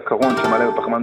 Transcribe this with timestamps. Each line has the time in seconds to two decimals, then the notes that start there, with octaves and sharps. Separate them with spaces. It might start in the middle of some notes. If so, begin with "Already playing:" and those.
0.22 G4
0.30 E4
0.37 A#4
0.44 A4